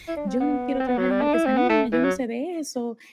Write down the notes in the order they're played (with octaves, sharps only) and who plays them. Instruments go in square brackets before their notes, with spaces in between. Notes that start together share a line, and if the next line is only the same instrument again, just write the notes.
[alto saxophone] E4
D4
C4
B3
C4
B3
F#3
G3
D4
E4
C4
B3
A3
E3
F#3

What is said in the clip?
yo no quiero trabajar en artesanía, yo no sé de eso,